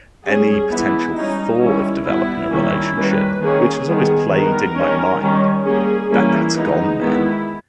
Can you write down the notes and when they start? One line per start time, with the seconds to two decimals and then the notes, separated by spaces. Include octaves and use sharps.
0.24 G3 C#4 G#4
0.70 E3 G#3 B3 E4
1.15 G3 C#4 D#4
1.60 D#3 G3 C#4 E4
2.05 G3 B3 E4
2.50 D#3 G3 A#3 C#4 E4
2.95 D#3 G3 A#3 C#4 B4
3.40 D#3 A#3 C#4 G#4
3.85 D#3 G3 B3 G#4
4.30 D#3 G3 B3 A#4
4.75 D#3 G3 C#4
5.21 D#3 G3 C#4
5.65 G3 A#3 C#4 G#4
6.10 E3 G3 A#3 C#4 E4
6.55 E3 G#3 B3 D#4
7.00 D#3 G#3 B3 E4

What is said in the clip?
any potential thought of developing a relationship, which has always played in my mind, that that's gone then,